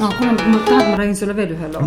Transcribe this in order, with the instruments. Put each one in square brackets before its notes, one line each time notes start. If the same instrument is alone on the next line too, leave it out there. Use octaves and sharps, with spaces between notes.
[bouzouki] A#4
D#3
E3
D4
G#4
E4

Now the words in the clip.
no kuule, ma tahad, ma räägin sulle veel ühe loo.